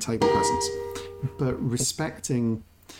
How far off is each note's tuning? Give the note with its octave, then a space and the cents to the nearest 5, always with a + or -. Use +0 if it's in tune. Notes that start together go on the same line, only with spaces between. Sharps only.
G4 +35 A#4 +30